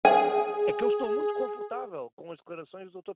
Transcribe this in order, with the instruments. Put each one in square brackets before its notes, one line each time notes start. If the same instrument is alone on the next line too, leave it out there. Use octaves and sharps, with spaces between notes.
[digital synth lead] G#4 [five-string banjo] G#5